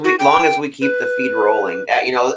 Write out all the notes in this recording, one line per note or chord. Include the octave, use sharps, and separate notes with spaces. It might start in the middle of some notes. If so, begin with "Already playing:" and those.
F#4
G5
B4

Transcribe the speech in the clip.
we long as we keep the feed rolling, uh, you know,